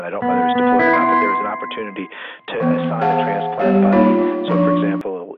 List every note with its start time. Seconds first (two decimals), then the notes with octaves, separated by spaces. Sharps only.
0.22 B3
0.55 B3
0.79 E4
0.93 C6
2.60 E3 B3
3.01 G#4 C5 F5 F#5 A5
3.59 G3 B3 G4 C#5 F5
3.92 A#3 D#4 F4 C#5 B5
4.48 F3 D4 C#6